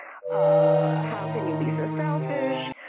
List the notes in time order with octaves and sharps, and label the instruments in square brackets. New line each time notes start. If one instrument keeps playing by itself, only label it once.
[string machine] D#3 D#4 [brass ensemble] B4 D5
[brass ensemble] A2
[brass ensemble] C3 [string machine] C4 A5